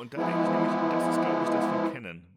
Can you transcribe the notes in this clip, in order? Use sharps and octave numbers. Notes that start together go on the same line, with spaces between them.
E3 F3 G#3 B3 E4